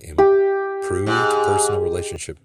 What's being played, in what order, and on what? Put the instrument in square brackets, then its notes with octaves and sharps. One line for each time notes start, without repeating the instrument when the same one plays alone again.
[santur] G4
[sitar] G#2